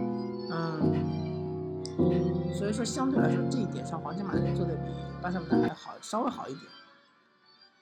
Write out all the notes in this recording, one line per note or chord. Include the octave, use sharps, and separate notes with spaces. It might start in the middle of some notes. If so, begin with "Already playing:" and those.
Already playing: B2 G#3 B3 F4
F#2 D#3 A#3
F2 D#3 F#3 B3 F4
C#3 F3 A#3
C#2 C#3 F3
B2 A#3 D#4 F#4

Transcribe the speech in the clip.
嗯，所以说相对来说这一点上，皇家马德里做的比巴塞罗那还好，稍微好一点。